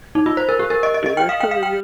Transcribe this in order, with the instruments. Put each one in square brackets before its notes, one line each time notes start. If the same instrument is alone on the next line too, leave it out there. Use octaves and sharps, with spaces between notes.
[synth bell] D#4
F4
C5
A#4
G4
A#4
D#5
D#5
D#5
G5
F5
G5
F5
G5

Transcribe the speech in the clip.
Pero esta debió